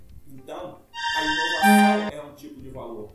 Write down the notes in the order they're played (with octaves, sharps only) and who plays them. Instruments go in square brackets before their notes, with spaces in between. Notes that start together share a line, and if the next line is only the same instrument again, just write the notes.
[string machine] A#5 G6 A6
[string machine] G#3 [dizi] G5